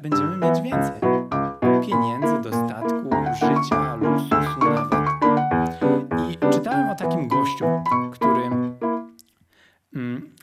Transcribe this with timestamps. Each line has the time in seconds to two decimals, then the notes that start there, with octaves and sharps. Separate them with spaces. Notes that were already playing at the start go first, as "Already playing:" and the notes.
0.12 G2 E6
0.42 E3 B3
0.72 C#2
1.02 B2 F#3 B3 E4
1.31 C#2 D6
1.62 B2 F#3 B3 E4
1.92 A#2 B5
2.22 A#3 E4
2.52 A#2
2.81 A#3 E4
3.11 D2 A#5
3.26 F#5
3.41 D3 A#3 C#4 E4 F#5
3.56 C#6
3.71 D2 D6
4.01 D3 A#3 C#4 E4
4.31 D2 E6
4.46 D6
4.61 D3 A#3 D4 C#6
4.77 D6
4.92 D2 D6
5.06 C#6
5.21 D3 A#3 D4 B5
5.37 F#5
5.51 E2
5.81 C#3 G3 B3 D4
6.11 E2
6.42 C#3 G3 B3 D4
6.71 C#3 G5
7.02 E3 B3
7.31 C#3 B5
7.61 E3 B3
7.86 B5
7.91 B2 C#6
8.21 A#3 E4 B5
8.51 B2
8.81 A#3 E4